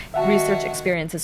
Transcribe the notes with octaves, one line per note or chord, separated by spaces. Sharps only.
D#3 F#4 E5 F#5 A5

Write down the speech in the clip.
research experiences.